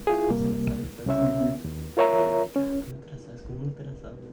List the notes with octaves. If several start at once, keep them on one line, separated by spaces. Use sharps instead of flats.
E4 F4 G#4
C3 G3 A#3
C2 C#3 C#4 E5
D#2
F4 A#4 C#5 E5 A#5
C#4